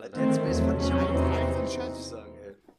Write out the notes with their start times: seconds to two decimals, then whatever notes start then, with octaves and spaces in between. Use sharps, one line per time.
0.15 D#3 A3 C4
0.47 E2 C3 F#3 A3
0.78 E2 C3 F#3 C#4
1.10 E2 C3 E3 C4 D#4